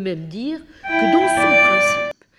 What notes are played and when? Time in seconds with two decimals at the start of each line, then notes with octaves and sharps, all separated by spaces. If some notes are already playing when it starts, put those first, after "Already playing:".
0.85 E4 G5
1.38 D5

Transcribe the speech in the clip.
même dire que dans son principe,